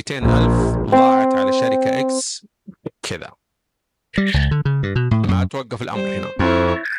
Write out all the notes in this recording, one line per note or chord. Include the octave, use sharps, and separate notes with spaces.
A#1
C4
G3
C#2
D3
C#3
G2
B2
A2
F#2
G3 C5
F2 C4 E4 C#5